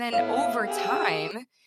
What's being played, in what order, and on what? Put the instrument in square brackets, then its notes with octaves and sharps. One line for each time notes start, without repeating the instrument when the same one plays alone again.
[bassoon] A2 [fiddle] B3 E4 [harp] F5
[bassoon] G4 [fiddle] G#4 E6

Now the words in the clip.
then over time,